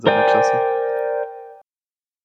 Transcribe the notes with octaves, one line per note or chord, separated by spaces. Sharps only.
A#4 C5 D5 G5 G#5